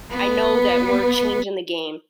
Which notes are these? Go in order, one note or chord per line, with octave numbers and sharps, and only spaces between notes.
B3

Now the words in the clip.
I know that we're changing the game.